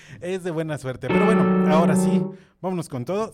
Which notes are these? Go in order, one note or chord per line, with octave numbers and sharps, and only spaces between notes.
D#3 F#3 G3 A4